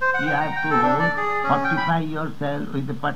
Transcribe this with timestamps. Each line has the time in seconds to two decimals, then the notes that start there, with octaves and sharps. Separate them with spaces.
0.01 C5
0.14 F#5
0.26 G5
0.40 A#5
0.56 G5
0.71 A4
0.83 D4
0.99 D5
1.17 G#4
1.44 C#4
1.64 G5
1.77 B5